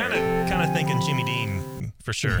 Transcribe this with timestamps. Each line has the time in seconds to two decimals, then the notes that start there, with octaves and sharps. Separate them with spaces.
0.13 C3 F3 A4 G5
0.52 D3 G#5
0.86 B5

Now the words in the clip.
kind of kind of thinking Jimmy Dean for sure.